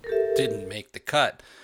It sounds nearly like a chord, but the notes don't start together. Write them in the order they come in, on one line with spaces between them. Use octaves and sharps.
A#4 A4 G4 E5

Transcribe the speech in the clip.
didn't make the cut